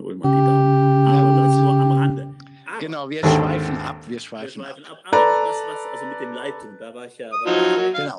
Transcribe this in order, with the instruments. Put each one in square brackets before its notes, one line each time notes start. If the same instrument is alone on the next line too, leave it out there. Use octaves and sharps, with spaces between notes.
[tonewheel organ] C#3 [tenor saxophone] G4
[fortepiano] G#1 D#2 D3 A4 G5
[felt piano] A4 B4 D5 A#5
[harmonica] D#6
F3 F#3 D#4
F#3
F5